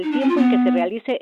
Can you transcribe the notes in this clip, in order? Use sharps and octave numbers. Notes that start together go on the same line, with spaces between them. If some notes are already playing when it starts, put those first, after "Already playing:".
D#4
D4
C#4
F4
B3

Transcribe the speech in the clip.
el tiempo en que se realice